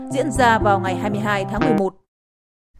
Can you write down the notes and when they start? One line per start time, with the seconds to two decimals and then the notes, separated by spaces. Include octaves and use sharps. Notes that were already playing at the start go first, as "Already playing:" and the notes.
Already playing: C4
0.10 C3
0.35 G2 G3
0.60 A2 F4
0.86 C4
1.12 C3
1.36 G3
1.57 D3
1.61 D#3 F4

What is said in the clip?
diễn ra vào ngày 22 tháng 11.